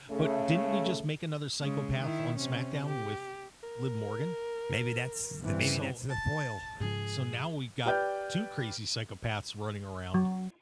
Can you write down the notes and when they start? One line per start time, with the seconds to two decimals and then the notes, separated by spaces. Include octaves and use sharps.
0.10 C#3 A3
1.62 C#3 G#3
2.00 D#3 E4
2.37 C3 C#4
2.86 G4
3.63 A#4
5.42 G2 E3 C4
6.09 A5
6.80 G#2 C#3 F3 G#4
7.86 G4 B4 D5 G5 F6 G6
10.14 F#3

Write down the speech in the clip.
But didn't we just make another psychopath on SmackDown with Liv Morgan? Maybe that's maybe So- that's the foil. So now we've got two crazy psychopaths running around